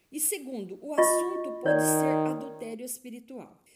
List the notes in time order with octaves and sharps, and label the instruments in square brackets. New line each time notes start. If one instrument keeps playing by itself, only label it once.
[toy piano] F4 D#5 C#6
[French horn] D#3 [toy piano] C#5 D5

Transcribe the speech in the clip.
E segundo, o assunto pode ser adultério espiritual.